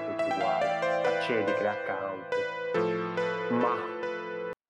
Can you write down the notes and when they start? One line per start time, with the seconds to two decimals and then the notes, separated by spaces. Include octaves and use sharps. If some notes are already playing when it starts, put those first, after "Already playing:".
Already playing: A2 E3 E5
0.19 E5
0.31 G5
0.41 F5
0.61 D5
0.82 C5
1.05 B4
1.48 C5
2.32 B4
2.74 A2 F3 A4
3.17 B4
3.61 A4
4.03 B4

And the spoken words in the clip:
cookie uguale, accedi, crea account, ma